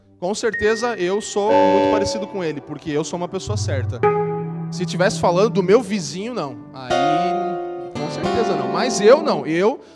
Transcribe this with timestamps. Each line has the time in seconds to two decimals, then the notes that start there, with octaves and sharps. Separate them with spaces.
0.54 A#6
1.49 G2 C#5 A5
3.47 G2 A#2
4.03 E3 G#4
6.90 F4 C5 C#5 D#5 F5 F#5
7.95 G#2 B2 D3 C4 D4
8.24 G3 A3 C4 F4 F#4